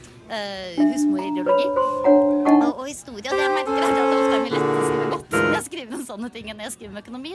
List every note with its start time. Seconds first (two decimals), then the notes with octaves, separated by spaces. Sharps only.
0.78 D4 E5
1.19 A#5
1.46 B4 C#5 B5
1.76 C5 C6
2.04 D4 C#5 F#5 A#5
2.45 D4 D#4 D#5 F#5 A5 C#6
3.31 G4 C5
3.67 C#4 A4 C5
4.51 A#2 D3 A#3 E4 F#4 G#4
5.32 D2 G#2 E3 D4 F4 A#4